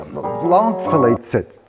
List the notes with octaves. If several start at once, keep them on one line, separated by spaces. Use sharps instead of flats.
G3 G#4 A#4
F#3
G2 E4 C#6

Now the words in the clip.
lang verletzt.